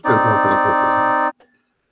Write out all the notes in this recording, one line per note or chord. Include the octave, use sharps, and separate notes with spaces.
C4 D#4 D5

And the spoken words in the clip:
Perdão pela confusão